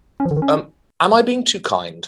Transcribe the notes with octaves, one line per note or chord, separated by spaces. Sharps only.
C#4
F3
D3
D#3
C#4